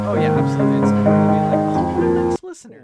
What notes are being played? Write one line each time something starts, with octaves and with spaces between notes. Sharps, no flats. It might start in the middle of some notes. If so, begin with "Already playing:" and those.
Already playing: G#2
D#3 A#3
C#3
G#3 C#4
G#2
D#3 G#3 D#4
D#3
G#3 D#4
F2
F3 A#3